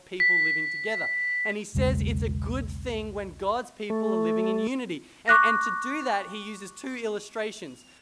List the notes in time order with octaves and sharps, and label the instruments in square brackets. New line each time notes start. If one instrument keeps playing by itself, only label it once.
[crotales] B6
[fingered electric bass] B1 E2 C#3 G#3
[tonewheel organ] A3
[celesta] C#6 D6 F#6 A#6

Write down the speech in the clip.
people living together. And he says it's a good thing when God's people are living in unity. And, and to do that, he uses two illustrations